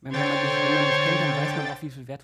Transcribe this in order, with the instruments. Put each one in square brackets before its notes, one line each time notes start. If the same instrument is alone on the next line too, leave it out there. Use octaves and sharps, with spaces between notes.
[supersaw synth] D3 G5 A6 [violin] C5 C#5